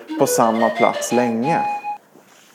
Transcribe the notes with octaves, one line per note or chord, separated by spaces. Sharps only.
D#4
D5
B4
D5
F5
D#5
F5
D5
G#5
G#5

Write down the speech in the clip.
på samma plats länge.